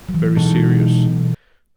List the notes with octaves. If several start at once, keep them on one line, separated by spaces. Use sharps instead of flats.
F#3
E3
B2 E3 G#3 D#4 A4